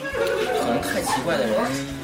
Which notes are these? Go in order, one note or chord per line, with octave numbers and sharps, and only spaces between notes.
F3 C#5
B3
F#5
F5
F#2 D5
D4
B2
A3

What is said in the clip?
可能太奇怪的人